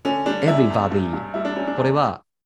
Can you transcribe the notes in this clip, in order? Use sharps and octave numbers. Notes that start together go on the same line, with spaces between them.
D3 C#4
G3 D4
E2 E4
E2
G2
G2
G3 E4
D4
G3 C#4
D4
E2